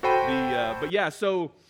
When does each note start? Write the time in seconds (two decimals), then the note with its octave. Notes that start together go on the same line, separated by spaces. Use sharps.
0.03 F#4 A4 C5 G5 B5 D#7